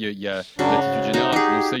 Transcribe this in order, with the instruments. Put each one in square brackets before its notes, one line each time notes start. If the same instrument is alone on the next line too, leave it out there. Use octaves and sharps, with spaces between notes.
[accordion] F#2 F#3 D4 [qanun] C#3 F#4
[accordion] G#2
[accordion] A3 [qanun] D#4 F#4
[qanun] D#4 G#4 [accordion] G4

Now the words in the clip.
y a, l'attitude générale, on le sait,